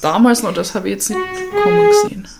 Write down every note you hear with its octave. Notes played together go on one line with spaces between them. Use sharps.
F#4
G#4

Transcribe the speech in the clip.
Damals noch, das habe ich jetzt nicht kommen gesehen.